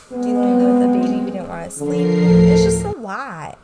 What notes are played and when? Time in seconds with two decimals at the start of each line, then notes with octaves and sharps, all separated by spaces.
0.12 G#3 B3 C4
1.78 D3 F3 A#4 C7
2.25 D2 A2 A3 A4